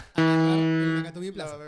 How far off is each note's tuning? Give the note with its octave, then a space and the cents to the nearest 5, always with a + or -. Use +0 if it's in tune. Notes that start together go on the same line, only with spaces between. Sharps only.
E3 -35